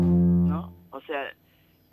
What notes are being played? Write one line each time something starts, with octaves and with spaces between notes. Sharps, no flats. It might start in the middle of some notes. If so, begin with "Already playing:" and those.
Already playing: F2